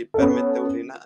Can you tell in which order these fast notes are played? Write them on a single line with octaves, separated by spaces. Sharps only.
A4 C#4 B3